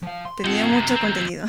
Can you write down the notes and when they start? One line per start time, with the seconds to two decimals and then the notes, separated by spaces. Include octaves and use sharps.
0.03 F3 F5
0.25 C6
0.45 C4 D#4 F4 F#5
0.69 F#2 C3 A#5
0.95 D#2 C4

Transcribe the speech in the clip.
Tenía mucho contenido.